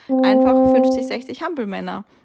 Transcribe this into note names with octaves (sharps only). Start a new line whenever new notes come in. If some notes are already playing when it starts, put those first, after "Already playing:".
C4